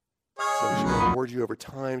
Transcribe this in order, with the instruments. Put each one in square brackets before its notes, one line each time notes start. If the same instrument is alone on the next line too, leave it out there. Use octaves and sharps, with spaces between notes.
[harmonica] G#4 C#5 [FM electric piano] D#5 F6 G#6
[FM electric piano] A2 C#3 F#3
[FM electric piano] B1 F#2 [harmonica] D#3 B4 F#5
[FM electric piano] F2 B5 D#6